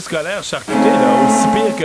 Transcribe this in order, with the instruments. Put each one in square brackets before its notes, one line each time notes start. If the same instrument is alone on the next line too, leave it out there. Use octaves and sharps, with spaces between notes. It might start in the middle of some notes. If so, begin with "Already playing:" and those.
[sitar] G#2 C#3 [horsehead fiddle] A3 C4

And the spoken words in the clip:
scolaire charcutée, là, aussi pire que